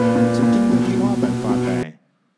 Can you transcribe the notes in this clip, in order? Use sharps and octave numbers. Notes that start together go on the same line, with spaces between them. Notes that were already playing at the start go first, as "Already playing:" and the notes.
Already playing: A#2 B4
A#2
A#2
B2
B2
B2
B2